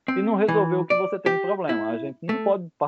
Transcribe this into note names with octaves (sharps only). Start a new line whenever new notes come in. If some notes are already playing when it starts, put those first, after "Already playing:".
C4
E3
D5
G4
E4
A3